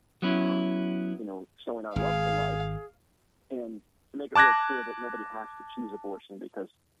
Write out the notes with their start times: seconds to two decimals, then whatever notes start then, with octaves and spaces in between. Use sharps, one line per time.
0.22 F#3 B3 C#4 E4
1.96 G#1 G#4 F5
4.35 A5 D6 F#6 G#6 A#6